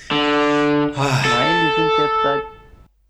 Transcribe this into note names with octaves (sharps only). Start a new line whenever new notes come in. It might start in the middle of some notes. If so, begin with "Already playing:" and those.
D3
A4